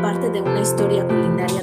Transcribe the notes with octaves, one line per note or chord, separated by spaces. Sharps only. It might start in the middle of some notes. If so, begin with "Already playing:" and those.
Already playing: F3 G4 B4
F2
C3 A4 C5
F2
A2 G4 B4
A2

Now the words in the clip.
parte de una historia culinaria